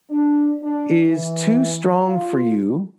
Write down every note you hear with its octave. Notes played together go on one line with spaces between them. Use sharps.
D4
D4
E3
F4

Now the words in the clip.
is too strong for you